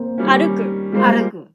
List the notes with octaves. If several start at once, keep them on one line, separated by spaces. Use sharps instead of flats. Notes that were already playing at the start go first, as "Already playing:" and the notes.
Already playing: A#3 C4
D#3 G3 C#4
G3 G#3 A#3 F4 C5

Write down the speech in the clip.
歩く。歩く。